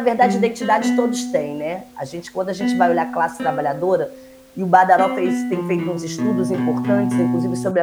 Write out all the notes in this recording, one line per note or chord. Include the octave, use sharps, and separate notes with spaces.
G3
C4
B3
B3
C4
C4
B3
F3
E3
B2
C3
B2
B2
B2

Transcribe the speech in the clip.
verdade identidade todos têm, né? A gente quando a gente vai olhar a classe trabalhadora, e o Badaró fez, tem feito uns estudos importantes, inclusive sobre